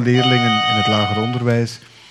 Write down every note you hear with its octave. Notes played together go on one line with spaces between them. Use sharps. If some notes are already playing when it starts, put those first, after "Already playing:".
D#5 F#5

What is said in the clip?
leerlingen in het lager onderwijs